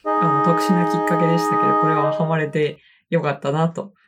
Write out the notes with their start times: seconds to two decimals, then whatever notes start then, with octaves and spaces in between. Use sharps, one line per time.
0.06 D#4 G#4 D#5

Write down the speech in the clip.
あの特殊なきっかけでしたけど、これはハマれてよかったなと。